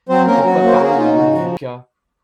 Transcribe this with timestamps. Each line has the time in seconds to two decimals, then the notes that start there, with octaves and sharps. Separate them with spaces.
0.09 F#3 C4 C5
0.27 A#3 C#4 A#4
0.44 F#3 F#4
0.63 A#3 C5
0.74 A#4
0.81 C#4 G#4
0.90 F#4
0.98 D#4 F4
1.15 C#3 F#4
1.33 F3 F#4